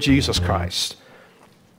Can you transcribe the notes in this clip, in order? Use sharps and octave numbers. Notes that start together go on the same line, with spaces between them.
E2
F2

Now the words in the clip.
Jesus Christ.